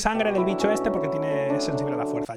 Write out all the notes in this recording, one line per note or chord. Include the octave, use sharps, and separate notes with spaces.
B2 G4
F#4
F#3 A3 E4
D4
B2 C#4
F#3 A3
D3
F#3 A3
D3 D4
F#3 A3
D3